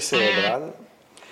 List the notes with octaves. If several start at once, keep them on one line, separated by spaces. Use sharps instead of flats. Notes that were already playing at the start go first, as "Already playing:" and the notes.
F#3
G3
F#3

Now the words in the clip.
cérébrale,